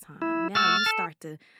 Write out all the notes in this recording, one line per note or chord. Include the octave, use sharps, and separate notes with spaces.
E4
A3 F#4 E6 F6 A6
A4